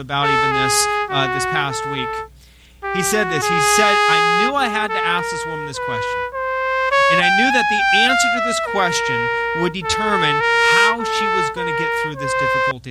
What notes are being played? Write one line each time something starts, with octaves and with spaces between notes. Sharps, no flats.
A4
G#4
F#4
A4
A4
G4
F#4
G#4
G#4
A4
A#4
B4
C5
C#5
G5
G#5
G5
F5
E5
A#4
A4
A4
A#4
A4
A#4
C5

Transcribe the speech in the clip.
about even this uh, this past week. He said this. He said, I knew I had to ask this woman this question. And I knew that the answer to this question would determine how she was going to get through this difficulty